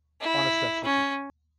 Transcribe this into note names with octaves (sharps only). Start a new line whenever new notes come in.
E4
C#4